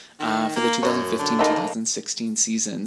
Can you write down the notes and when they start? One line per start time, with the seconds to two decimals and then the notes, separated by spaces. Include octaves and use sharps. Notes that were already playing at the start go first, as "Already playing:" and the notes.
0.20 D#3
0.56 A#3
0.83 F#2 C#5
1.19 D3
1.39 A#3 D#4 E5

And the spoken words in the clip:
uh, for the 2015-2016 season.